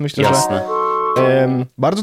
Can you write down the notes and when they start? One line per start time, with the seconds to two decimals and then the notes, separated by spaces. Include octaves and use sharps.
0.23 F#3 D#4 C5 A#5
0.47 C#5
0.66 A4 C6 C#6
1.16 B2 G3 G4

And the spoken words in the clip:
myślę, Jasne. że bardzo